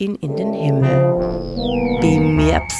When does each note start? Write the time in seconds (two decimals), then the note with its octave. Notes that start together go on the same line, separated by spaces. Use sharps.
0.27 C#2 G3 A3
0.81 G1 C2 C#3 F3
1.18 F#1
1.56 G3 A#3 B3
2.36 D2